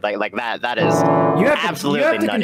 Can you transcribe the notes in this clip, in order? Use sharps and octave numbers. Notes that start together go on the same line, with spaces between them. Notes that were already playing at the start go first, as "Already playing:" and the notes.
F#2 A#2 D3 E3